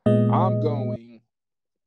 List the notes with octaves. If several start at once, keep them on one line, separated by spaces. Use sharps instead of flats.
A#2 G#3 B3 D#5